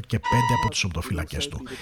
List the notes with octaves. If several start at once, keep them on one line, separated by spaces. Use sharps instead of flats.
A#5 B5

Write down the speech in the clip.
και πέντε από τους οπτοφυλακέ του.